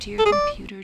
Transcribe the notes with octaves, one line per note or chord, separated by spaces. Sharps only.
A4
G#4
D5